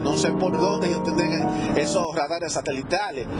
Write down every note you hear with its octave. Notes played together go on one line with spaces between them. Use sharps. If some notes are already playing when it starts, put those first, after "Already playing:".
Already playing: F#1 D#3
G4
F#2
F#1 A#4
F#1 C5
D#3 D5
A2 F#5
A#1 D5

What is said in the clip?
No sé por dónde ellos tendrán esos radares satelitales.